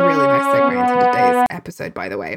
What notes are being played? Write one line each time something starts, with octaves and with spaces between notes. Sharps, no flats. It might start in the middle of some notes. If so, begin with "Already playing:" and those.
Already playing: C#4
B3